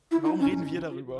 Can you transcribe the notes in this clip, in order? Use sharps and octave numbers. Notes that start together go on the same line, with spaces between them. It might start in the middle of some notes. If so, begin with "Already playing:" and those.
E4
D#4
C#4